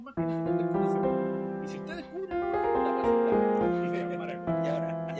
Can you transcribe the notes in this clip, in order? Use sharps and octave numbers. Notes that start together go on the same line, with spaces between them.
E3 E4
F3 F4
G3 G4
C4 C5
F4
G4
G#4
A#4
C4 C5
A#3 A#4
G#3 G#4
F3 F4
E3 E4